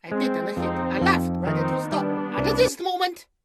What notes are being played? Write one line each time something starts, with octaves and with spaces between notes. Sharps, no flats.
G#3 C4
F2 C4 D#4
F2
D#3 C4 D#4
G3 B3 D4
C2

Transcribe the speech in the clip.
I didn't hit. I left, ready to stop. At this moment,